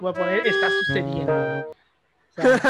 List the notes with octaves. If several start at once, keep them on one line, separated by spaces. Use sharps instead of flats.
E4 C#5
G4 G#6
C#3
A#4 D#5 G5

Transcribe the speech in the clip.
Voy a poner, está sucediendo, güey.